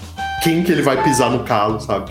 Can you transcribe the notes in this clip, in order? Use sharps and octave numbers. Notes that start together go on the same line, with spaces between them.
G5
A5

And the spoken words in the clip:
quem que ele vai pisar no calo, sabe?